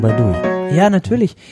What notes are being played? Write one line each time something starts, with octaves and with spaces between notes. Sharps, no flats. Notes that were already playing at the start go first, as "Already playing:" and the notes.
Already playing: B2
F#3 D#5
D#5
F#3 C#5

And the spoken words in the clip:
by Doing. Ja, natürlich.